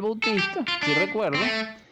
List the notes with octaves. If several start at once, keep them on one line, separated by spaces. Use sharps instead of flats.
A4
G4
F4
D4
C4
A3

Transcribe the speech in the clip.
Bautista, si recuerdo.